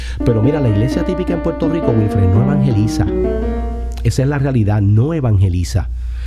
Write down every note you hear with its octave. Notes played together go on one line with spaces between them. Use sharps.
D4
D4
D#4
D4
D4
D4
A3
A#3
A#3
G3
D#3
F#3
A3
A#3